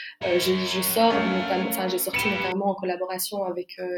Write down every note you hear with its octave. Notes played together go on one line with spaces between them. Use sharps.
A#4 C#5
A3 C#4 F5
G4 B4 C#7 E7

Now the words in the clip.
je sors j'ai sorti notamment en collaboration avec